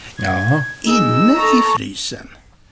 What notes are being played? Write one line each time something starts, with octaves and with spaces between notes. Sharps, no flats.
G#6
D#4 G#4 E6
A4 A#5 C#6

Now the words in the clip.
Jaha. Inne i frysen